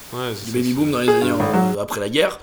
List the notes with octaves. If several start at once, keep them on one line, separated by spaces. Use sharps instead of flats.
G#4
G2
G#1
F#3